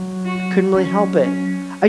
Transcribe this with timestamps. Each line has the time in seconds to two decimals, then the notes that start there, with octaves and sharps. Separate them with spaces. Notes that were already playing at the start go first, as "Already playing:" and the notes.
Already playing: F#3
0.26 F#4
0.75 F#3 C#4
1.24 C#4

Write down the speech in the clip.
couldn't really help it. I